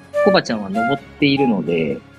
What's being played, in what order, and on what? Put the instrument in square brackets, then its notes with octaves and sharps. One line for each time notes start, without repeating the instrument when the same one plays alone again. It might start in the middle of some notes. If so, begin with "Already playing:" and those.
[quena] D5
F5
G#5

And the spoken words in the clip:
コバちゃんは登っているので、